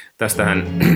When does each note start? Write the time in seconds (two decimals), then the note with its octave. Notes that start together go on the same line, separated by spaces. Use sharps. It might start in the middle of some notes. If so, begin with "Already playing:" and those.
0.25 A#4
0.34 F2 A4
0.55 G#4
0.65 C#3 F3 A#3 C#4